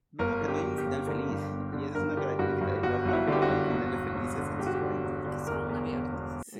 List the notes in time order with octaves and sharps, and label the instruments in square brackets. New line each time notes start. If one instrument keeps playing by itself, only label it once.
[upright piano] G1 A#4
D3
G4
G1
G4
G1
D3 A#4
G2
G1
D3
G1 A#4
D3 G4
G2 F#4
G2
G1 F#4
G1 F#4
E4
D3 G4
F#4
G1
E1
E1
E1
D3
E1 G4
F#4
G4
D3
E1
D3
E2 A#4
E2
E1
E1